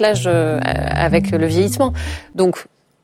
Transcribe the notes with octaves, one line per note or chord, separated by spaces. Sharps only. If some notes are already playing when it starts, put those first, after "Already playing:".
B2
B2
C4
D2
D2
G3
G#2
G#2
B3
D#2
D4